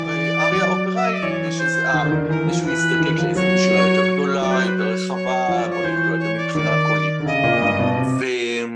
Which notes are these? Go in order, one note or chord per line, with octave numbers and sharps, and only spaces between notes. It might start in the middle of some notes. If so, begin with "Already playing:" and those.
Already playing: E3 D5
F#3
E5
D#5
D5
E3 C#5
C5
D#3
D3
D#3
E3 A#4
F3
E3 B4
E3
D#3
F3
F#3 C#5
F#3
F#3 D5
B4
C5
B4
C#5
C#5
F3
D5
C#5
E3 C5
C#5
D5
D#3 D5
D3
C#3 D#5
A#2
G2
B2
C3